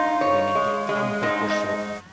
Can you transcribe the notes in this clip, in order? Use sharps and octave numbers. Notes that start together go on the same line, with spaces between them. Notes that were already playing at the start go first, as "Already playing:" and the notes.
Already playing: D#4 F4
C#5
G#3
G#3
G#2 D#4
D#4